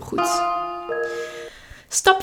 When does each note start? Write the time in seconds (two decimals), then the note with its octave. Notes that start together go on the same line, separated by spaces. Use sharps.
0.18 F4 G#5 D#6
0.89 A#4 D#5 G#6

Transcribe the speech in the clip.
goed. Stap